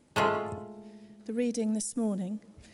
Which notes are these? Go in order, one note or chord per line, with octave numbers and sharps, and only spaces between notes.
G#3 A3 F4